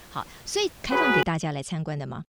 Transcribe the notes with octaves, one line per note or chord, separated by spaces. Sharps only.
F#3 G#4 B4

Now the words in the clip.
好，所以开放给大家来参观的吗？